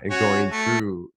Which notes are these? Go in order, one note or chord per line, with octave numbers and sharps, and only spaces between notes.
C#4 F#4
A3